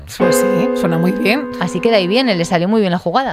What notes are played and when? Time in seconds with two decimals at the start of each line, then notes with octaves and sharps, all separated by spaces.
0.20 B3 G#4 C5